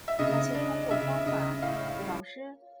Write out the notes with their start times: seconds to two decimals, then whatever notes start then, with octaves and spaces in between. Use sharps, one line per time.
0.08 E5
0.19 C#3 D#5
0.55 D4
0.91 C#3 E5
1.26 C#3 D#5
1.62 A2 F5
1.99 G3